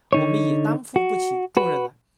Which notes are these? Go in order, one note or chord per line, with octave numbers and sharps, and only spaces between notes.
D3 D#4 C#5
F#4
F#4 B4